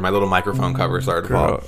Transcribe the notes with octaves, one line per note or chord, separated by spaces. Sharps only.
B5
C3